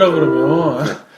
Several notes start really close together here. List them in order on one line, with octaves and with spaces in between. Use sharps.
A#4 G4 D#4 E4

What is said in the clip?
동반자라 그러면